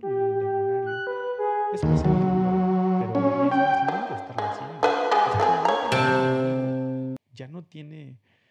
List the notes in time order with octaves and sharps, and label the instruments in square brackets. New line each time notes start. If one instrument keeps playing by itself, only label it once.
[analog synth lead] G4
G4
F#6
B4
G#4
[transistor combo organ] D#2
F#3
C#4
G5
[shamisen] F#3
G#3
F3 B4 F#5
G#3 B3 G4
A3 C4 G#4
C#5 A#5
[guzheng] C3 A5